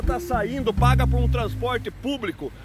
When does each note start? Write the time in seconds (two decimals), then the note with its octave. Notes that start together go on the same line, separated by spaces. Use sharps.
0.03 D#4 F4
0.33 E3
0.58 E3 G3
0.77 C2 C3
1.40 G#1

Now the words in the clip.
está saindo, paga por um transporte público,